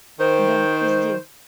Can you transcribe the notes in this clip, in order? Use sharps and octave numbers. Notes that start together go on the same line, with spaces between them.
D#3 C5